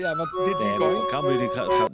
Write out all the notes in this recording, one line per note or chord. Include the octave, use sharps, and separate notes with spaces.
F#6
E6
D#6
F#4 C#5 C#6
F#4 C#5
F#4 C#5
F#4 C#5 B5